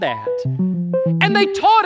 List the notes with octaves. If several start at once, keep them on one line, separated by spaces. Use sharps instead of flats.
B5
B4
C3
F#3
F3
C5
E3
A3
G4